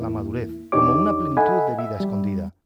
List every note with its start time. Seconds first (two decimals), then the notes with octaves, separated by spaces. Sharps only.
0.01 E2 A#3 E4
0.72 E2 D4 D#4 G4 C#5 D6
1.37 A4 D#5 E5 F#5 G#5 B5
1.79 E5
2.00 G3